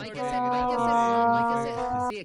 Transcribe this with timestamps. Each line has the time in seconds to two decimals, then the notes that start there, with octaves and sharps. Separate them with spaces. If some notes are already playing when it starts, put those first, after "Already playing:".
0.18 B3
0.71 A#3
1.77 B3